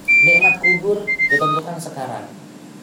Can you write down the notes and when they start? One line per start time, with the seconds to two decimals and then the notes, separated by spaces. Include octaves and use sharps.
0.08 D7
0.41 D#7
0.64 C7
1.08 C7
1.19 C7
1.30 A#6
1.40 D#6